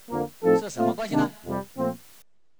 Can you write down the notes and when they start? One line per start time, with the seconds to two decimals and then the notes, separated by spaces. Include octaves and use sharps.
0.10 F2 D3 F3 A#3
0.44 A2 F3 C4 D#4 A4
0.77 A#2 A3 C4 F4
1.11 C3 D#3 A#3 D4
1.44 F2 C3 G3
1.77 A#2 F3 A3 C4